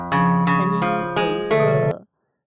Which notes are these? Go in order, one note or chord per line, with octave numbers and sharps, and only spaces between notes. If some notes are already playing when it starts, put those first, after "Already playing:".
Already playing: F2
C#3 F3
C#3
F3
G#3
D3 A3
B2
C#3